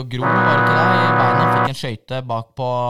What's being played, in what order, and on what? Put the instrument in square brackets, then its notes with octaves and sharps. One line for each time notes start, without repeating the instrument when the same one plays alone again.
[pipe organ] A#2 F#3 B3 D#4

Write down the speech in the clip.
å gro, var det ikke da, i beina. Fikk en skøyte bak på